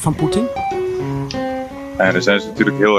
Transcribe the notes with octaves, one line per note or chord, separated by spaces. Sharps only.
F#4
C#5
G5
F#4
C#3
C4
C#4
B2
A3
C#3